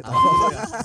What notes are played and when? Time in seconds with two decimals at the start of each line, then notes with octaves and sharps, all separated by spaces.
0.13 C6